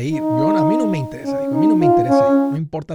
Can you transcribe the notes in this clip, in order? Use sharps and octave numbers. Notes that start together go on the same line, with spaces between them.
D#4
C#4
D#4
F4
C#4